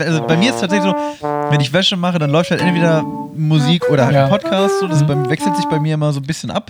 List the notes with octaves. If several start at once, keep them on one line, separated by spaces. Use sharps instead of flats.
A#2
D4
D3
C#5
D3 A3 C#4 A5
B3
B4
A#3
C#5
E4
G4
D#4
F#4
D4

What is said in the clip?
also bei mir ist es tatsächlich so, wenn ich Wäsche mache, dann läuft halt entweder Musik oder halt Ja. ein Podcast, so, das Mhm. beim, wechselt sich bei mir immer so ein bisschen ab.